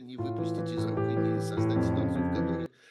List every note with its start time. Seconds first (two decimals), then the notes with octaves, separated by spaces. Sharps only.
0.18 A2 F4
0.38 E3
0.58 E3
0.77 A2
0.97 A2 G4
1.17 E3
1.37 E3
1.57 A2
1.76 F2
1.96 C#3
2.15 F2
2.35 E3